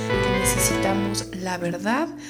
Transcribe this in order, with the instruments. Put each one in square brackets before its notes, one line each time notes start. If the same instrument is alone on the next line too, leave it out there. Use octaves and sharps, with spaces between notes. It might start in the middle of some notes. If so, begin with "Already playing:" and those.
Already playing: [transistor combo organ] A2
B2 B4
B3
C5
B2
A2 C#5
B3
A2